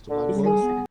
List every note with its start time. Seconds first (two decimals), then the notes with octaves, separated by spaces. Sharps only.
0.09 D3
0.27 G3
0.44 G#4
0.62 B3